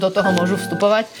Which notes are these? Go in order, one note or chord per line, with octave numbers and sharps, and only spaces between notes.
F#6
A2 F#3 A#3 G5 G6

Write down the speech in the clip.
do toho môžu vstupovať.